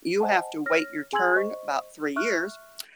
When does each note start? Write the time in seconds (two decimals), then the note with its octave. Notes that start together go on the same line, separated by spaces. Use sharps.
0.21 C5 D#5 F#5 G#5 A5
0.66 C#5 F6 A#6
1.13 G#4 G#5 C6 E6 G#6 F#7
1.36 C5 D#5 C#6
2.16 E5 C#6 F6 F#6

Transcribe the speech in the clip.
You have to wait your turn about three years